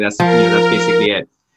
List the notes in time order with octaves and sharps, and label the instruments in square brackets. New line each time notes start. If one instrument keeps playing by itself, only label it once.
[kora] F3 [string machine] A#4